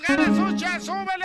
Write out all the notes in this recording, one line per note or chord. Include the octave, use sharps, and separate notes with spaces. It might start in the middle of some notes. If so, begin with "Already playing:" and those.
C#4
D#4
G#3